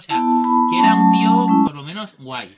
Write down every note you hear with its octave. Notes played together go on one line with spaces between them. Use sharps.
B3 E4 A5
B5
F#3 A3 C#4 A5
G#3 C#4 E4